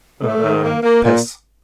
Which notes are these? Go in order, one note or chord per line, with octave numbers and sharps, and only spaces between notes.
A3
D#3
A#3
A#3
A#2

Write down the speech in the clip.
äh, äh, Pest